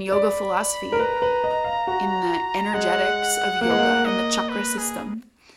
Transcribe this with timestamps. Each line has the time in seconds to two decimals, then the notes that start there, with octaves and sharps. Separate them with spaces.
0.12 D5 B5
0.92 A#4
0.99 B4 A#5
1.22 B4
1.44 D#5
1.64 F5
1.87 F#4
2.74 G#3 F#5
3.61 A#3 F#5
3.70 G#3
3.79 A#3
4.05 D#5
4.49 B4
4.78 G#4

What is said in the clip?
yoga philosophy, in the energetics of yoga and the chakra system,